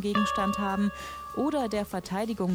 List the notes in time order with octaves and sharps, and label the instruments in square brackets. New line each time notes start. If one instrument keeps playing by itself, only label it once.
[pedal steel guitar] C#5 D5